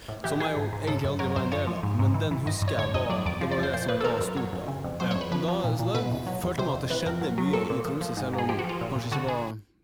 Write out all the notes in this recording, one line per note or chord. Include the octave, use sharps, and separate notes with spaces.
A2
E3 G4
E3 G#4
G#2
G#2
C#3 A4
F#2
F#3 A#4
F#2 C5
F3 C#5
F3
G#2
G#2
E3
E3
G2 D#5
G2
C#5
D3 C#5
F2 D#5
F#3 D5
F2 D5
F3
D5
F3
C5
A#2 C5
A#2 B4
A4
D#3 A#4
F#2
F#3 C#5
F#2
C#3
F2
F#3 C5
F2 C#5
B4
F3 B4
F3
A#2
A#2
B2 B4
E2
F#3
E2
C3 C5
F2
E3 B4
F2 A#4
F#3
F#3
A#2 A4
A#2
F3
F3
G#2
G#2 G#4
F3 G4
F#4
F3
F4
A#2
A#2
D3 F#4
G#4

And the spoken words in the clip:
som jeg jo egentlig aldri var en del av, men den husker jeg var Det var jo det som var stort da. Ja. da så da følte man at det skjedde mye i Tromsø, selv om kanskje ikke var